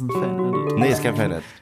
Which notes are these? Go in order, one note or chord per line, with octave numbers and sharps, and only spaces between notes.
G4
F#3 F#4
F#4
D3 G4
A4
F#5
D3 D#5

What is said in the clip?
ein Fan-Edit. Nee, ist kein Fan-Edit.